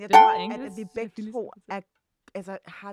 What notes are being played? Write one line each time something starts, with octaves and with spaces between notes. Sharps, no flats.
A4 F#5 G5 C6